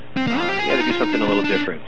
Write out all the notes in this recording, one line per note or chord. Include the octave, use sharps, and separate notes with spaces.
C4
A#3
F4
G4
G#4
F4
D#4
F4
D#4
D4
D4
D4